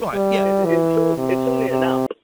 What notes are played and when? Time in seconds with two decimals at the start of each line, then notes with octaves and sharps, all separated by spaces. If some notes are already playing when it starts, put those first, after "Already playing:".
0.14 G3
0.65 E3
1.17 C3
1.70 C3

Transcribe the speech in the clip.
Right, yeah. It, it's, o- it's only an app.